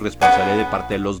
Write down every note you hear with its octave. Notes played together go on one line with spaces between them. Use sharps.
C#3 B3 F#5 G#5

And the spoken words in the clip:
responsabilidad de parte de los